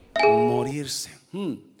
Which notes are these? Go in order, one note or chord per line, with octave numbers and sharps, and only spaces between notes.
G#4 E5 G#5